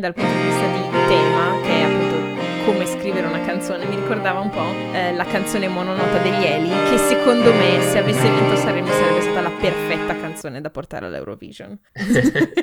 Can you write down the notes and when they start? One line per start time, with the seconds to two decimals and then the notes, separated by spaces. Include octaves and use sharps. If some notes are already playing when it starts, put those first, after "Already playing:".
0.17 C3 F3 A#3 D#4 A#4
0.54 G4
0.89 C3 F3 G#3 A#4
1.62 C3 G3 A#3 D4 G#4
1.98 G#4
2.34 F3 C4 D#4 A#4
2.70 C5
3.07 F3 A#3 D4
3.79 C3 D#3 G3 G#4
4.15 G4
4.51 A#2 G3 C4 D#4 G#4
4.88 G4
5.23 D#3 A#3 D#4 G#4
5.95 C3 D#3 G#3 D#4 F5
6.68 D#3 G3 D4 D#5
7.04 D5
7.40 C3 F3 G#3 D#4
7.76 D5
8.12 C3 D#3 G3 D4
8.85 D#3 G#3 D#4 C5
9.21 G#4
9.57 D#3 G#3 D#4 G#4
9.93 G#4